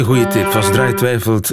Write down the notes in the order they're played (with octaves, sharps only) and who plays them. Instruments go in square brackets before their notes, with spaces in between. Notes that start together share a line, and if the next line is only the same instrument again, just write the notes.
[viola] G3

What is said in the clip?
opgebeld een goede tip. Als je twijfelt...